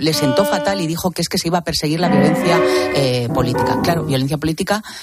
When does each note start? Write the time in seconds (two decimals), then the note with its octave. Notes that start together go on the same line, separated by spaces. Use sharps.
0.12 D4
2.02 F3 G3 B3 C4
2.40 D4 F#4 C5 D#5
3.29 D#3 E3 C#4
3.54 D#2 C4 C#4 B4 A5 A#5
3.77 G#1 E2 D#3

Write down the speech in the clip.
Le sentó fatal y dijo que es que se iba a perseguir la violencia eh, política. Claro, violencia política